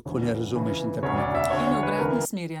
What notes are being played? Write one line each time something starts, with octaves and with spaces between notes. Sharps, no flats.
E1 D2 C#3 E3 C#5
C#2 C#3 E3
E1 D2 C#3 C#5
D5
E5
D2 D3 C#5
C#5
B4
D2 C#3 E3 A#4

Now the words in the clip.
ko ne razumeš, in tako naprej. In v obratni smeri,